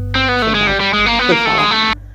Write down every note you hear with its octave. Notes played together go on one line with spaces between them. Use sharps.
C4
B3
A3
G#3
G3
G3
G#3
A#3
B3
A#3
A3
G#3
A3